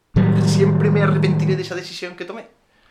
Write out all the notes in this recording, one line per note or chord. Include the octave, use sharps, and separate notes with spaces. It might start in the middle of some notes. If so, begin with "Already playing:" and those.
A2 D#3 F#3 G3